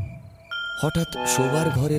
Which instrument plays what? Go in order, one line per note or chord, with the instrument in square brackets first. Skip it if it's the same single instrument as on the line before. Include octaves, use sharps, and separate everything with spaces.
[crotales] F6 G7
[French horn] B2 [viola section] G#5 A5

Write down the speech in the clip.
হঠাৎ শোবার ঘরে